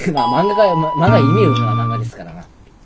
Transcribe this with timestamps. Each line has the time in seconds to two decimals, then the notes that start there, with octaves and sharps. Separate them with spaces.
0.17 G#5 B5
1.07 A#2 A#3 D4 D6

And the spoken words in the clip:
まあ漫画が、ま、漫画夢を売るのが漫画ですからな。